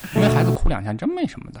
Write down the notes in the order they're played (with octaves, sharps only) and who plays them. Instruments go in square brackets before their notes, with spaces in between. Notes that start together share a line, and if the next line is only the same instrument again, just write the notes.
[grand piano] B2 A3 D4 F#4